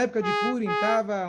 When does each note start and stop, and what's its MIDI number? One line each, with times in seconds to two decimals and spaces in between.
0.22 0.50 68
0.67 0.95 68